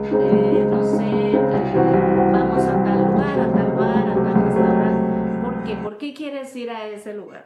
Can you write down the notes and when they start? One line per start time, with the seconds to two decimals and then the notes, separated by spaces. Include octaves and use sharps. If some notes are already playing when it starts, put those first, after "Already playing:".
Already playing: C#2
0.11 C#3 G#3 C4 D#4
0.32 C#2
0.52 C#3 G#3 C4 D#4
0.72 C#2
0.92 C#3 G#3 C4 D#4
1.12 C#2
1.33 C#3 G#3 C4 D#4
1.53 C2
1.73 C3 E3 C4 F#4
1.93 C2
2.13 C3 E3 C4 F#4
2.34 C2
2.54 C3 E3 C4 F#4
2.74 C2
2.94 C3 E3 C4 F#4
3.14 C#2
3.35 C3 F#3 A3 C4
3.54 C#2
3.75 C3 F#3 A3 C4
3.95 C#2
4.15 C3 F#3 A3 C4
4.36 C#2
4.55 C3 F#3 A3 C4